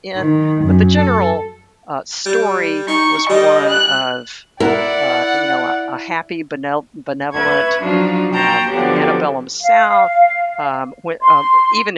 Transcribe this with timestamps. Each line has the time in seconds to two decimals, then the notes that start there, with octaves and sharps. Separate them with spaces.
0.16 D#3
0.64 F#2
0.96 A4
2.26 G3
2.88 D#4 C#6
3.29 G3 D#5
3.70 F#6
4.60 E4 A#4 D5 F#5
7.34 B4 E5 B5 C#6 G#6
7.83 F3 F#3 D4 D#4 F4 F#4
8.34 G5 A5 A#5 C6 C#6 G6
8.70 D3 F3 F#3 B3 C4 G4
9.61 F5
11.21 C6